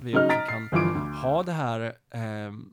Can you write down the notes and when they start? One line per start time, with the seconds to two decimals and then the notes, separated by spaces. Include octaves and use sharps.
0.13 C#3 F#3 D#4 D#5 F6
0.29 D#5 A#5 A6 B6 D7
0.48 C7
0.72 G1 E3 F3 F4 D6 D7
0.95 D2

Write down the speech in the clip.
att vi också kan ha det här eh,